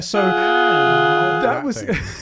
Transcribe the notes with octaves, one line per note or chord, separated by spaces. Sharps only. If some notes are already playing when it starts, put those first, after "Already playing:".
F4 G#4 F#5